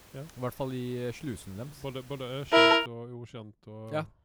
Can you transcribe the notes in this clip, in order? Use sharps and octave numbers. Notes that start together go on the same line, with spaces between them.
E4 A#4